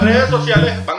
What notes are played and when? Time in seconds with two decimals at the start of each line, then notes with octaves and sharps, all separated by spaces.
0.01 F#2 G3 A3
0.29 D3
0.55 F#2 D3 E3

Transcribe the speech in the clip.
redes sociales van